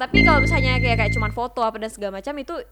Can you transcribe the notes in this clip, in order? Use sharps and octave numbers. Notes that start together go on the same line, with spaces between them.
A1 C7